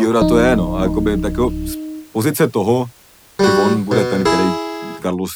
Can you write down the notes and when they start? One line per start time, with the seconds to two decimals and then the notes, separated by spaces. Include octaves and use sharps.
0.21 D1 F3 D#4
3.39 G3 F#4
3.91 B2
4.25 E4 G#4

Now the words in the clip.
výhoda to je, no. A No. jakoby tako, z pozice toho, že on bude ten, který Carlos